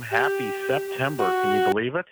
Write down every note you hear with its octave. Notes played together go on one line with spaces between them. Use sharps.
G4
F#4